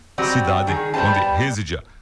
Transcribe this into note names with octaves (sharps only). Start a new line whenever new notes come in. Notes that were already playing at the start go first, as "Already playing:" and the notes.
F#3 G3 C4 F#4 D5
D#3 G#4
G3 B3 C5 G#5 A5